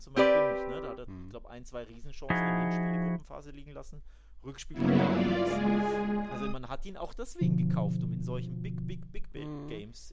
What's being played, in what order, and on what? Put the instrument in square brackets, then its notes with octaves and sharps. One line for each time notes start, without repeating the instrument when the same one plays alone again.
[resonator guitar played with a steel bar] C4 G4 B4 D5
[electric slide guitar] F3 D#4 E4 F#4 G#4
[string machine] G2 C#3 F#3 A#3 B3 E4
F4 D5
G#3 G#4
D#6
[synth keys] B2 D3 F3